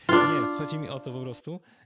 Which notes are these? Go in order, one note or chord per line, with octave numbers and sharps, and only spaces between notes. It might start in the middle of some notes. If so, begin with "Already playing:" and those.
D4 F4